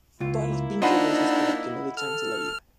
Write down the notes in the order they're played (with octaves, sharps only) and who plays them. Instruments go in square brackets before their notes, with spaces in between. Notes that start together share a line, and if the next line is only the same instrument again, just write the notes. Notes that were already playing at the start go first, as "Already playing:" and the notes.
[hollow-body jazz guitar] C#2 F4 [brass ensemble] A#3 E4
[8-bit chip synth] D4 D#4 [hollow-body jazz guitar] F4 C5 [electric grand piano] D#5 F#5 B5
[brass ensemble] A4 [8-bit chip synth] F6